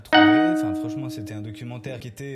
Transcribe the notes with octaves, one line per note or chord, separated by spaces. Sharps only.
D#4 F#5